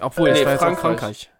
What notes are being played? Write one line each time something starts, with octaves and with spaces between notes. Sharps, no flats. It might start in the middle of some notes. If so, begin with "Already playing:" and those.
C5
F4 D5
E4